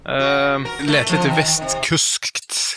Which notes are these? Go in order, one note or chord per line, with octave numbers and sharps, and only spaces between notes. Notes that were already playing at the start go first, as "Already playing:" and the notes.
F#4
A#4
A3
F3
D#3
C3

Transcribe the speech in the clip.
Ehm, Lät lite västkuskt.